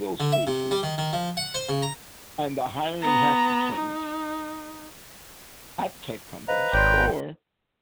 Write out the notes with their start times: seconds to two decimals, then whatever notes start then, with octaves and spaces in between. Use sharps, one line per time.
0.20 D3
0.32 E5
0.47 C3
0.71 G3
0.83 D#3
0.98 D#3
1.13 F3
1.37 F#5
1.54 C5
1.69 C#3
1.82 A#5
3.02 B3 A#5
3.75 D#4
6.48 B4 C5 D#5 F5 A#5
6.73 G#1 C#5 D5 G5 C6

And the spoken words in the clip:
those spaces and the hiring has to change at tech companies, or